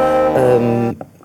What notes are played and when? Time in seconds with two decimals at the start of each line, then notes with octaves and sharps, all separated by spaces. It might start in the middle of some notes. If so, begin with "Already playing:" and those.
Already playing: D#2 C4
0.39 G3